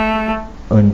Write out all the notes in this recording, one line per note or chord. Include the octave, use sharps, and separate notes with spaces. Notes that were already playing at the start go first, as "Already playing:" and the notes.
Already playing: A3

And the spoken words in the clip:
în